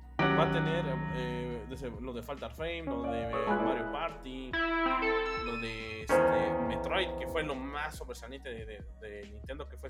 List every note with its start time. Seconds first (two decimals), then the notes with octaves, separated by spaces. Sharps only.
0.19 D#3 F#3 C#4 G4 F#5
2.87 C#4
3.04 D5 F5
3.33 G#4 B4 C#5 C#6 D#6 E6
3.47 G#3 F4 G#5 B5 F#6
3.59 E4 A4 D5
4.53 E4
4.86 C4
5.02 A4
5.26 E6
5.46 D#7
6.09 E2 D#3 C#4 C5